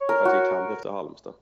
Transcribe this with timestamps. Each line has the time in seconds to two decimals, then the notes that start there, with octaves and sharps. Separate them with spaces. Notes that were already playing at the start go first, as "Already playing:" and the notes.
Already playing: C#5
0.09 A#4
0.25 F#4